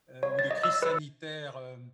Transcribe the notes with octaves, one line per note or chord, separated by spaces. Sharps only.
C#5
A6
D#5
E6
B4